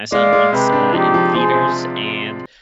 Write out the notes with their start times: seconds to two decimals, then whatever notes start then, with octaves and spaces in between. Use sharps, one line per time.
0.11 G#3 D5 F5
0.33 G#3
0.52 C3 G4 B4
0.72 D4
0.93 F3 D#4 G4
1.14 F3
1.34 F3 G#4 C5
1.55 C3